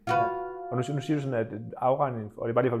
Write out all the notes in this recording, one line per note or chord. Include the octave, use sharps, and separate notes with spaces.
F4 F#4 B4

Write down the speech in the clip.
Ja. Og nu, nu siger du sådan, at afregningen, og det er bare lige for at